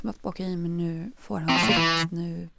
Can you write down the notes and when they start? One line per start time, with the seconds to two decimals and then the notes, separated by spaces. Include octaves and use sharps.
1.50 C3
1.56 F3
1.63 A2
1.70 A#2
1.77 E3